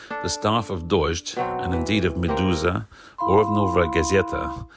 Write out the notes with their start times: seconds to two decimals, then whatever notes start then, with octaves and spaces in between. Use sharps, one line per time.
0.10 D4 A4
1.36 B2 F#3 C4
1.73 E3
2.28 G3 A#3 C4 A#4
3.18 E4 F5 B5 C6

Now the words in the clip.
the staff of Dozhd, and indeed of Meduza or of Novaya Gazeta,